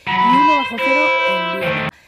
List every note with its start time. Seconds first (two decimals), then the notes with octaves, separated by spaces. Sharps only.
0.07 F#3 B5
0.34 C5
0.79 E4 C5
1.18 C5
1.63 D#3 A3 C5